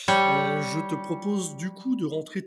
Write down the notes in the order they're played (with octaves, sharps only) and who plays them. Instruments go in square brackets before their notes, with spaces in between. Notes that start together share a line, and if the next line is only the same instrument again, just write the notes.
[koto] G3 C#5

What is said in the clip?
Euh, je te propose du coup de rentrer